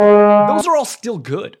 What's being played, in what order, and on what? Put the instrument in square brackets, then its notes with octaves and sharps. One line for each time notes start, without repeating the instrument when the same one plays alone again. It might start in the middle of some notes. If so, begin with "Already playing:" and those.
Already playing: [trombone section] G#3